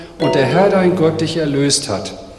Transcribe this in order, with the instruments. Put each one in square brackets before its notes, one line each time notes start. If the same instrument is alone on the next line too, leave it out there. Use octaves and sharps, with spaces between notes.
[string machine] G#2 [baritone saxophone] F#3 [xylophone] B4 E5 A#5
[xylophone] A4